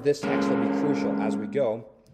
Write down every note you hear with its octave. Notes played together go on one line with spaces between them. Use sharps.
G#3 A#3 C#4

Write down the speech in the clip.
This text will be crucial as we go.